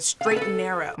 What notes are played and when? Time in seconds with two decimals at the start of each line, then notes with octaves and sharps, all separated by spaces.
0.21 F5
0.26 G#5
0.31 A4
0.36 B4
0.41 A4